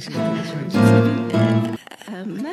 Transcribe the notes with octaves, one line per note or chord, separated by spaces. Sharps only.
E3 A3 E4
A2 F3 A#3 C#4 F4
A#2 A3 E4